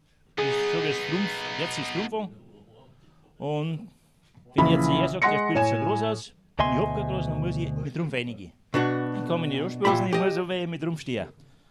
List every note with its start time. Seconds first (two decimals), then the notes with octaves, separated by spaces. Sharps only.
0.38 B3 D#4 G#4
4.58 A#1 C#3 E3 B5
5.22 G#3 F#5 C6 A#6 C#7
5.54 A2 C#5 G#5 E7
6.59 D2 B2 D#5 E5 G#5 C6
8.74 B2 D4 F#4
9.85 A#2 G4 E5 B5
10.13 G4 D#5